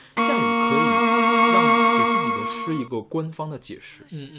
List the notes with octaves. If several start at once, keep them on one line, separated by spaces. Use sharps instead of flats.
A#3 C#6